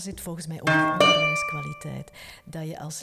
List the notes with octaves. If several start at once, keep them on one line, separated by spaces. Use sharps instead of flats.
D#3
D5